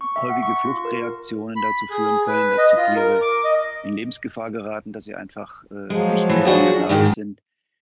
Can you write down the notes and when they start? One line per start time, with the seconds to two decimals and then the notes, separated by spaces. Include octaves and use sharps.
0.01 C#6
0.16 E5
0.30 F#5
0.43 C#6
0.65 F4
0.85 A#4
1.56 B5
1.90 G#4
2.28 B4
2.58 D#5
2.77 F4
2.96 A#4
3.21 D6
3.44 D#5
5.90 F3 F#3 G#3
6.29 E3
6.45 D4 F#4 G#4
6.89 G#2 D#3 G#3